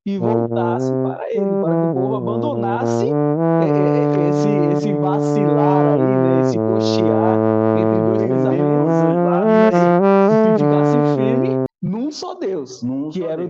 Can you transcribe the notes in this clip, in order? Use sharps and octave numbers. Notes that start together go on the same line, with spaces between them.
A#2
A#2
C3
G3
E3
C3
A#2
A#2
A#2
D3
E3
D3
D3
C3
A2
C3
D3
E3
F3
A3
F3
G3
A3
D3
C3